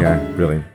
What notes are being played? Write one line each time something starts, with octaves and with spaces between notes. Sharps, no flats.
F#2 D3 G#3 E5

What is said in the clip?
Yeah, brilliant.